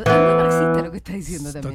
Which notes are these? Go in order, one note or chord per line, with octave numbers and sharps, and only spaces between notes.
E3 B3